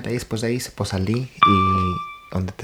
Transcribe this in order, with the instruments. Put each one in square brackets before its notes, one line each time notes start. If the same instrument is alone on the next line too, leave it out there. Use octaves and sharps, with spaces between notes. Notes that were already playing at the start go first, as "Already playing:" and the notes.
[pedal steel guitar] D6